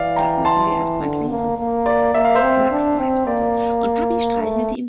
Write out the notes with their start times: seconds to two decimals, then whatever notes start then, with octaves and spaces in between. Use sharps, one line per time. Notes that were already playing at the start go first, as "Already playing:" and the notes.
Already playing: E3 D5 F5
0.16 G5 A#5
0.45 A5 C6
1.01 D3
1.30 A#3
1.58 A#3
1.86 D5
2.14 A#3 E5
2.25 F5
2.35 C5 E5
2.42 C4
2.71 D4
2.99 C4
3.27 A#3 D5
4.41 A3